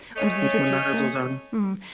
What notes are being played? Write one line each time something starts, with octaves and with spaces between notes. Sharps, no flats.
A3 C#4 C#5 D#5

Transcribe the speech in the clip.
Und wie muss man leider so sagen. Hm.